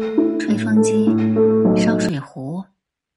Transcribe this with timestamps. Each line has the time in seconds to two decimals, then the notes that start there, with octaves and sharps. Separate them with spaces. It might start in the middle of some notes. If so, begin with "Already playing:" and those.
Already playing: A3
0.18 E4
0.48 A2
0.76 A4
1.07 A2
1.36 A3
1.65 B1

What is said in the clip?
吹风机、烧水壶，